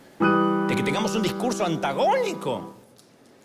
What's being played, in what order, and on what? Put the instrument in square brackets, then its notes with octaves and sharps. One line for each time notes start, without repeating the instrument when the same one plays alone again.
[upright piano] E3 G3 D#6 F#6 D#7